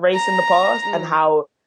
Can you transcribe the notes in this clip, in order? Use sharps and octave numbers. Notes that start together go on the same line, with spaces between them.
A#5